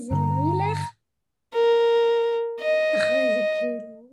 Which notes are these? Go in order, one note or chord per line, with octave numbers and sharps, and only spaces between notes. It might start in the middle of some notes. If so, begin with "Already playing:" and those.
G2 D3 A#5
A#4
D#5